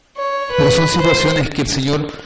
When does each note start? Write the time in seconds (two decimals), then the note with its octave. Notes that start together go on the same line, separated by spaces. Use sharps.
0.17 C#5
0.51 B4
1.01 C5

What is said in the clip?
pero son situaciones que el Señor